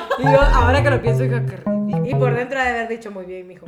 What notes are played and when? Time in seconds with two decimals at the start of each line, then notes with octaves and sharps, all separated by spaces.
0.24 D3
0.42 E1
0.61 F2
0.79 A#2
1.06 C3
1.66 G#3
1.93 E3
2.13 C#3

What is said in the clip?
Y yo, ahora que lo pienso, hija, qué ridículo. Y por dentro de haber dicho muy bien, mijo.